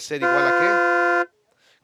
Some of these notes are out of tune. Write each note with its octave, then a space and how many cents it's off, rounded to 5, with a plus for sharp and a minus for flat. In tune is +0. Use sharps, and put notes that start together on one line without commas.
F4 +0 C5 -45